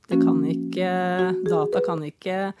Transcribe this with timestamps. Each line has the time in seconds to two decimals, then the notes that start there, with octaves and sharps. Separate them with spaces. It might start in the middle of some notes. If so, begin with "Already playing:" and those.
0.11 F3 A#3 C#4 F#4
1.19 F#4
1.46 G#4
1.73 B4